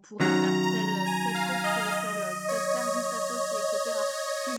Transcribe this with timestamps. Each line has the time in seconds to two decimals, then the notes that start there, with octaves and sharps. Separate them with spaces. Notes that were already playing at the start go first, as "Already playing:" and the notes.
0.20 D#3 F#3 C#4 F#4 A#5
0.63 A#5
1.06 G#5
1.35 F5
1.63 D#5
1.92 D#5
2.20 D#5
2.48 C#5
2.78 D#5